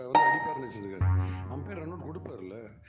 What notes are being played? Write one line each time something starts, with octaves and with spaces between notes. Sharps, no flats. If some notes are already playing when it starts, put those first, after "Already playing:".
A#5
F#2